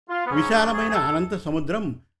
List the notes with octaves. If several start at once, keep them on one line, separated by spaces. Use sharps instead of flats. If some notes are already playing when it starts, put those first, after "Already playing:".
F4
B3
G#2 F#3 C#4
D4
G#4
G#4
A4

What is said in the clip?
విశాలమైన అనంత సముద్రం